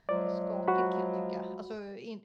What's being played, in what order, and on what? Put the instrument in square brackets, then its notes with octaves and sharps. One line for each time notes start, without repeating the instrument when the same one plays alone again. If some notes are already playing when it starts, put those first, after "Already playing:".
[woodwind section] F3 F#3 G#3 [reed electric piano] D5
[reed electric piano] F#4 B5